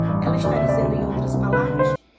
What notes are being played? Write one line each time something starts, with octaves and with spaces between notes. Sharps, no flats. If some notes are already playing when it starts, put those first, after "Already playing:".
Already playing: A1
G2
A1
D2 D5
E5
C3
D5
D2
C2
C3
C2
D3 B4
D3
C5